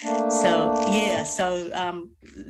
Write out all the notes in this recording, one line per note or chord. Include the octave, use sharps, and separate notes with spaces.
A3 A#3 D4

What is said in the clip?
So yeah, so um,